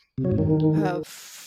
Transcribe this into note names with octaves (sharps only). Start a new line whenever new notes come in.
C3
F#3
G#2
D#3